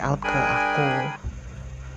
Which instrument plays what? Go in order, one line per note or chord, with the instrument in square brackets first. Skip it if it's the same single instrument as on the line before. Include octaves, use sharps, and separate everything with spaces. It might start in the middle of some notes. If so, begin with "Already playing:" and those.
[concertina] D4 G#4 A#4 G5 G#5 B5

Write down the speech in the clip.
out ke aku.